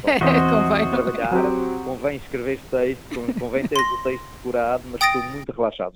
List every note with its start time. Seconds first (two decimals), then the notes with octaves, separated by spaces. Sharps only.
0.21 E2 C4 F#4 C5 D#5
1.31 F#3 C4 G4
3.76 C6 A#6
5.01 G5 D#6 A6 A#6 D7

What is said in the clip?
convém, não Trabalhar, é? convém escrever texto, convém ter o texto decorado, mas sou muito relaxado.